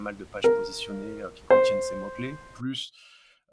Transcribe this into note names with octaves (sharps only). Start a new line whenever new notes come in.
A#4
C5